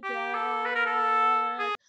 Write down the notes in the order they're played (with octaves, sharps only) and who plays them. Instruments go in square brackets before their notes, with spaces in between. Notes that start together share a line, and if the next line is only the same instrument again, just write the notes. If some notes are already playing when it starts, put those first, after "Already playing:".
[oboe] G4
A4
B4
A#4
A4
G#4